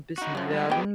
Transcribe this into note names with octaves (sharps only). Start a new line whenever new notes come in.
D#4 F#4
F#2 C#3 F3
G3 G#3
G#3 B3 G4 G#4 G5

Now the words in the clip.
ein bisschen würgen,